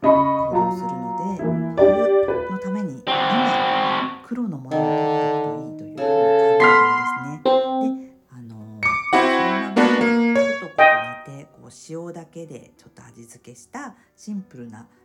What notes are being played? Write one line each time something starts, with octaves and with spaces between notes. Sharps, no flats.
C#3 D#5 B5 C#6
F#3 F4 A#5
E3 A#3 E4
D4 G4 D5
B4
C4 F#4
D3 D#3
C#3 A4
B3 C6 F6 B6 C7
C4
D6 C#7
C4 E4 F#4 F#5
A#3 B3 D4 F#4
A#3
C#5
D#5 G5